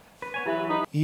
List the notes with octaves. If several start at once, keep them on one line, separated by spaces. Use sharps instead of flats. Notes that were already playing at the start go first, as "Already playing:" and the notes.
B4
B3 C#5 G#5
E3 F#3 E4 G4 B4 E5
D#4 B4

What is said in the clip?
E